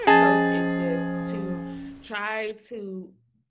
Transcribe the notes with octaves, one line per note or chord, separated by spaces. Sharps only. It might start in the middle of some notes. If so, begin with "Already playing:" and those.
F3 C#4 G#4 D#5 A5 A6